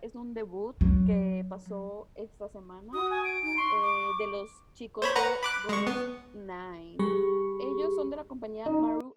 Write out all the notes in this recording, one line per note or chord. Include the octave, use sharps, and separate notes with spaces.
F#3
F#4 D#6
G#5
D7
D#4 D7
C6 C#6
D6
C5 C#5 B5
B4 F#5 A#5
B5 D6 F#6
G#3 C#6
B3
G3 G4 G#4 B5 C#6
D#4